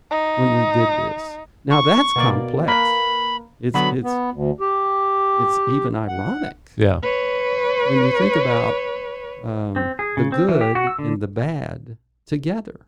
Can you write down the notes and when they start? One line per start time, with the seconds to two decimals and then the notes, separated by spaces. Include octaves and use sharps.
0.11 D#4
1.71 C#6
2.16 B2 A#3 D5
2.68 A#3 A#4 B4 B5
3.74 D3 F#3 B3 B5
4.04 B3
4.34 D2
4.60 G4
6.08 F#5
7.03 B4 C#5
9.76 C4
9.99 G#4
10.17 C#3
10.32 C4
10.49 E3
10.61 G4
10.75 F#4
10.87 E6
10.99 D3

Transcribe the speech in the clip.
when we did this. Now that's complex. It's it's it's even ironic Yeah. when you think about um, the good and the bad together.